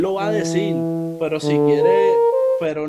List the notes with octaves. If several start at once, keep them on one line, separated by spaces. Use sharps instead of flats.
E3
D3
A#4
C5